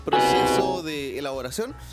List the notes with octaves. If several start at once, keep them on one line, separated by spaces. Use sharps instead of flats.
F#1 C3 F#4 B4 G#5